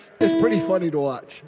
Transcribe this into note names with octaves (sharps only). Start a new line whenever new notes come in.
E4